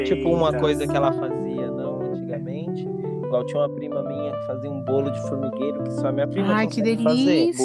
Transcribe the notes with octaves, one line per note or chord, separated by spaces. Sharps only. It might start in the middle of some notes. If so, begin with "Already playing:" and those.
Already playing: D2 D4
D2
D2
D3 F#4
D4
D2
E4
D3
E4
C3 E4
F#4
E4
C4
A4
G3
C4 D5
C4
C5
C3
F#4
F#3 E4
D3
F#3
F#3 F#4
F#3 G4
D3 A4
B3 B4
C5
D4 B4
D4
B3
D5
G3
E5
A2 D5
A3 D5
A2
E3
A2 E5
A2 D5
A3 C5
A3 E5
C5
C4 D5
B2 E4
B2 D4